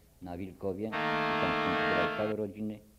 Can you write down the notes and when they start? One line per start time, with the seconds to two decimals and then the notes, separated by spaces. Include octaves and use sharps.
0.91 D#3 A3 A#3